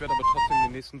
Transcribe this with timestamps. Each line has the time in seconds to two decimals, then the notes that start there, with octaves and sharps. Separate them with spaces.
0.08 A#5
0.22 C6
0.36 A#5
0.50 A5